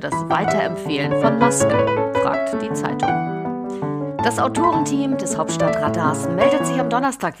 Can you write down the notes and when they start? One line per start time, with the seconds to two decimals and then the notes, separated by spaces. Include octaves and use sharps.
0.12 E3 B5
0.30 E3 G5
0.44 F#5
0.48 G3 E5
0.68 G3
0.86 D3
1.04 D3
1.11 C#5
1.22 C#3 D5
1.41 C#3 B4
1.60 A2 C#5
1.69 D5
1.74 B4
1.78 A2 C#5
1.87 B4
1.96 C#4 A4
2.15 C#4 B4
2.34 C#4 E5
2.53 A3
2.71 D3
2.89 B3
3.03 G5
3.08 E3 F#5
3.27 G3
3.45 B3
3.64 G3
3.82 D3
4.01 C#4
4.19 A2 A5
4.38 A2
4.56 A3 A5
4.64 B5
4.73 A5
4.75 D3
4.93 A3
5.12 C#4
5.30 A3
5.49 E3
5.60 D5
5.67 A3 E5
5.86 A2
6.04 C#3
6.23 C#4
6.41 B3 C#5
6.60 E3
6.79 C#4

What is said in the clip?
das Weiterempfehlen von Masken? fragt die Zeitung. Das Autorenteam des Hauptstadtradars meldet sich am Donnerstag